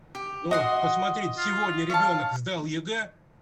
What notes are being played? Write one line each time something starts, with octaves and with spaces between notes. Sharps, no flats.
G4
F#4 D#5 F#5 C6
F4
C#5 F5 A5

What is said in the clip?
Ну, посмотрите, сегодня ребенок сдал ЕГЭ,